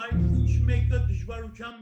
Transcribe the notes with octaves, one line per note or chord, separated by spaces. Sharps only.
D1 A1 F3